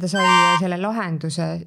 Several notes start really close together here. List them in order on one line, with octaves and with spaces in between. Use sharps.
G6 C6 A#5 D6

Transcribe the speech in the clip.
ta sai selle lahenduse,